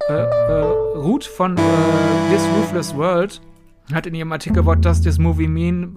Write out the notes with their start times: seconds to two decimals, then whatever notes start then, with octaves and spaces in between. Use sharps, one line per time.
0.01 D5
0.18 A#2
0.32 D5
0.47 G1
0.62 A4
1.57 G2 E3 E4
4.50 E2 A3